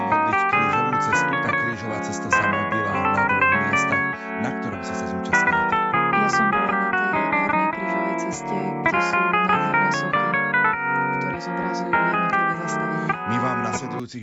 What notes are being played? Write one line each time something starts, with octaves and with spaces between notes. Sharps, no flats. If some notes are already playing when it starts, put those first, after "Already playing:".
Already playing: F#3 A#3 C#4
D#4
G4
D3 G3 C4 G#4
A4
A4
D3 F3 A#3 C#4 B4
C#5
D5
C#5
F3 G#3 C#4
E3 G#3 B3 C5
C5
C#5
C#5
D3 G3 C4
A4
A#4
B4
C5
C#3 F#3 A3 C#4 C#5
D5
C#5
F#3 A3 C#4
F#3 A3 C4
E3 G3 B3 B4
B4
A#4
A4
C#3 F3 A#3 G#4
G4
G4
F#3 A#3 C#4 G#4
G#4
G4
F#4
E3 G#3 C#4 D#4
D4
D4
D#4
F3 A#3 C#4 E4
D3 F#3 A#3
E4
F3 G#3 C#4 F4
F4
G#4
G#4
D3 F3 G#3 C4 A4
A#4
C#5
D3 G3 A#3 D5
C#5
B4
A4
C#3 F#3 B3 A#4
F3 A#3 C#4
E3 G#3 C4 A#4
G#4
G4
D#3 F#3 A3
G4
F#3 B3 G#4
D3 F3 G#3 B3